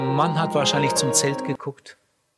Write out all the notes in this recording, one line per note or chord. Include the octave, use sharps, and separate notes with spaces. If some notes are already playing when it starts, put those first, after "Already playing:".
Already playing: G4 A#4
F3
G#3
F3
G#3 G#4 C5
A#4 C#5
F3
C5 D#5
D#3 A#4 C#5
D#3
C4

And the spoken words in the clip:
Mann hat wahrscheinlich zum Zelt geguckt,